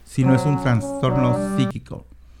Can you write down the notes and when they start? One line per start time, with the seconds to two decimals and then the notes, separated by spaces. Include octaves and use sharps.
0.22 F#3 C4
0.51 C#4
0.80 C#4
1.08 F#3 D4
1.36 G3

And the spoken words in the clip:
no es un trastorno psíquico.